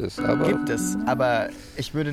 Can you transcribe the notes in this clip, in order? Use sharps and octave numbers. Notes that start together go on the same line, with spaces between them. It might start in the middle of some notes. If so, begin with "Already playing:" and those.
B3 D4 B4 E6 F#6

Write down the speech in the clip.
es, aber. Gibt es, aber ich würde